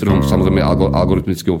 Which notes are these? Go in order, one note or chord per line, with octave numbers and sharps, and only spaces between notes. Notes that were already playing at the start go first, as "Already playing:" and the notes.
C#2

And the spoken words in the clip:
trhom samozrejme algoritmickým